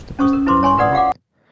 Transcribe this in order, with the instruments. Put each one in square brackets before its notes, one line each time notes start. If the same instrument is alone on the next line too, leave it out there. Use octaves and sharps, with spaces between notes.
[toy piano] C#4 C5 C#6 D#6
A#4
E4 B4 C5 C6 D6
C#5 G#5 C6 C#6
F4 A#4 B4 D5 F#5 D#6
F4 G4 F5 F#5 D6